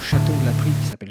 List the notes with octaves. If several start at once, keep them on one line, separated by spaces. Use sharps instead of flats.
A2 D3